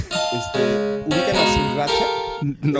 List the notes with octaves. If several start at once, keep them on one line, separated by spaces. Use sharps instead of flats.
F4 D#5 F5 A5
C#3 G#3
F3 C4 C#4
G#3 B3 D#4 F4 F#4
F4 G4 A4 A#4 C6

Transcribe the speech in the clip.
este, ¿ubican la sriracha? No.